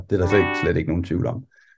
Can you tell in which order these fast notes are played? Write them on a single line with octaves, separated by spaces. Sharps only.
G3 D4 F#4